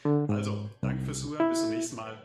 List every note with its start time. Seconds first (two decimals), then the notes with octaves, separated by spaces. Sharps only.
0.05 D3
0.29 G#2
0.83 C2
1.40 E4